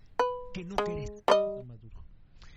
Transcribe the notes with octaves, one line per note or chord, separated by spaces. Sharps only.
B4
G#3
G3 C5 D#5